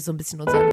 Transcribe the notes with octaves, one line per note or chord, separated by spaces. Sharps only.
B4
A4